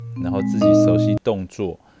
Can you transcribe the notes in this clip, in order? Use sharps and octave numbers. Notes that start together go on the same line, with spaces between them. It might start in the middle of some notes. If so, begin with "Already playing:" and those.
Already playing: A#2
C4
G#3
A#2 D#4 D#5
A#2